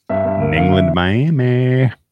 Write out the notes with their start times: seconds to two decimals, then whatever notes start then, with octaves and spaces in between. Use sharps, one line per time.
0.09 G2 E5
0.25 G2
0.41 A#3
0.56 D3 F5
0.72 E5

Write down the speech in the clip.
England, Miami.